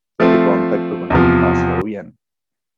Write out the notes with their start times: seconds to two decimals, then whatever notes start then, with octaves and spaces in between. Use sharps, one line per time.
0.20 F3 A3 C4
1.10 E2 C3 F3